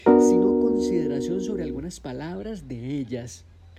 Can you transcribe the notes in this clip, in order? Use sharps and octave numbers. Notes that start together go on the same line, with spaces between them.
B3 D4 F#4 A#4